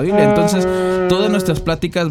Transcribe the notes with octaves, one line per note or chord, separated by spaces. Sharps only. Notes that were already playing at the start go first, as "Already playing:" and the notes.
G#3
F#3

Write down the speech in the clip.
Biblia. Entonces, todas nuestras pláticas